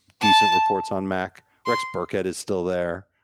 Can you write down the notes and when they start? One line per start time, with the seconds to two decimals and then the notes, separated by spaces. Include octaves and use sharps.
0.21 A5
1.66 C6